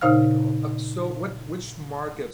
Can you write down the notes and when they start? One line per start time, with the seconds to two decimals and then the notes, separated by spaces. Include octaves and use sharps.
0.01 A#2 C#3 D#4 C5 F5 F6